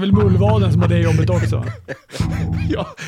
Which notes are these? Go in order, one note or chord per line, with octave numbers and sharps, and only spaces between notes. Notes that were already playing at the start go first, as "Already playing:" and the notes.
F2 A2 E3 F#3
G#1 E2 D#3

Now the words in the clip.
väl mullvaden som har det jobbet också. Ja,